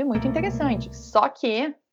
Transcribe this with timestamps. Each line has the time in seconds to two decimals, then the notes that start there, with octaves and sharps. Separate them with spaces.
0.15 C2 B2 A3 A#3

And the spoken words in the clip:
e muito interessante. Só que